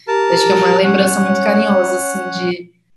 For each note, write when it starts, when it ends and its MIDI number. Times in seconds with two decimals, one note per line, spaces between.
0.08 0.99 67
0.08 0.77 70
0.08 0.77 81
0.84 2.49 61
0.84 2.49 78
1.28 2.10 73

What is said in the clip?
Então, acho que é uma lembrança muito carinhosa, assim, de